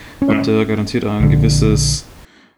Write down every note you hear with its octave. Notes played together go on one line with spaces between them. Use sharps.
C#4
A#1 D3